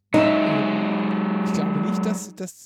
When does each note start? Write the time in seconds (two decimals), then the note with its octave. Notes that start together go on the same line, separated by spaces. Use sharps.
0.14 F#3 G#3 D#4 E5